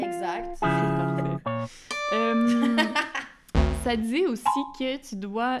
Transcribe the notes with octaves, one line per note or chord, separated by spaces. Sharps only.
F4
C#3 F3 E4 G#4
A#2 C#5
D5
G#1 D2
G#5 A5 B5 C6